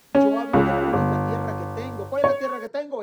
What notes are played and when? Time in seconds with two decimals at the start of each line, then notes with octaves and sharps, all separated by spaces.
0.15 C#4
0.53 C#2
0.93 G1
2.24 C#5